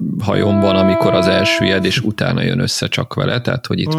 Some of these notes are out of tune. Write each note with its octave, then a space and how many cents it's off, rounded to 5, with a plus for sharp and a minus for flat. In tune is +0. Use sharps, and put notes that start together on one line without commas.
E4 +10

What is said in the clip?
hajón van, amikor az elsüllyed, és utána jön össze csak vele, tehát hogy itt mm.